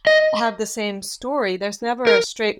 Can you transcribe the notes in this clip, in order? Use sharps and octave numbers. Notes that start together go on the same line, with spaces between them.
D#5
A#4